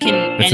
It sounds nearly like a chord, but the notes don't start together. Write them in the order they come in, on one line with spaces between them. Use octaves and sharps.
D4 F4 C5